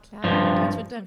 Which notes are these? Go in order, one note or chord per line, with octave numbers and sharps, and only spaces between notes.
G2 F3